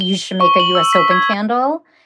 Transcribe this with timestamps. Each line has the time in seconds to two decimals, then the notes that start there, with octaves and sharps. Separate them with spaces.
0.01 G7
0.41 C#6
0.60 F#7
0.75 E6
0.93 B6
1.11 G#6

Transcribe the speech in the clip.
You should make a US Open candle.